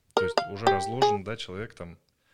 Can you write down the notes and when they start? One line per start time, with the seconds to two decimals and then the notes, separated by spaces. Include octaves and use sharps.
0.17 A#4
0.37 F5
0.67 G4
1.02 G#4